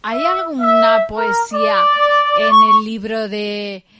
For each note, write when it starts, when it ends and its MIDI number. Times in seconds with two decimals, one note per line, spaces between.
0.11 0.43 76
0.61 1.04 76
1.17 1.41 70
1.54 2.49 74
2.50 2.75 85